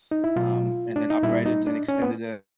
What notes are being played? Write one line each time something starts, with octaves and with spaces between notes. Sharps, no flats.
D#4
E4
B2 F#3 F4
D4
D#4
A#2 G3 E4
D#4
D4
C#4
B3